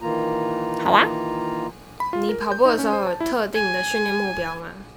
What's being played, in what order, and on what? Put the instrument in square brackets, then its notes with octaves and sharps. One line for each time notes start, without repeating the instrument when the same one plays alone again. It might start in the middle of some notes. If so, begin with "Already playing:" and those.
[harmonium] D#3 E3 A#3 F4 A#5
[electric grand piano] B5
F4
A#4
G6
D#4
C#4
C5
A5
E4
[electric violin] G#5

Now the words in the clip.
好啊，你跑步的时候有特定的训练目标吗？